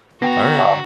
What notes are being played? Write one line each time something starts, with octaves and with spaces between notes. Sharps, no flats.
D3 B3 F#4 G5 A#5 A#6